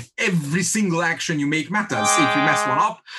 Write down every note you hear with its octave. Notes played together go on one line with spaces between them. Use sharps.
G#3 G5 D6